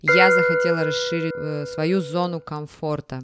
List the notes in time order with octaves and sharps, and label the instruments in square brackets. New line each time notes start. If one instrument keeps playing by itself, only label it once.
[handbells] B4 F6 C7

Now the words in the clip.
Я захотела расширить э, свою зону комфорта.